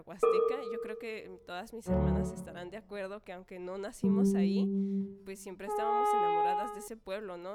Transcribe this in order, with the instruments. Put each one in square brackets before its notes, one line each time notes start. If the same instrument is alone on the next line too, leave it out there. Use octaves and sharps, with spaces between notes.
[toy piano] A4 A#4 D6
[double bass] D2 F#3
[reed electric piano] G3
[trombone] G#4